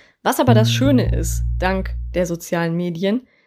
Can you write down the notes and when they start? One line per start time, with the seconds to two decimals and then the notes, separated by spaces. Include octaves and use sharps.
0.48 A#2
1.06 A#1